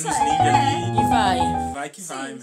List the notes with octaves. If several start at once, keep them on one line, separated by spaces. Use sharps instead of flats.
A5
G#5
G5
A#2 F#5
A#2 G#5
A#2
A#2
E2 G#5
E2 G5
E2 F#5
E2 G#5
G5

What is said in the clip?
no sling é. ali. E vai. E vai que Sim, vai, meu.